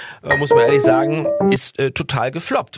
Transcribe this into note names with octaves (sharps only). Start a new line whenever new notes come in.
A#6
A#4
G#4
E4
D5
G3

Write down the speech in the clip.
äh, muss man ehrlich sagen, ist äh, total gefloppt.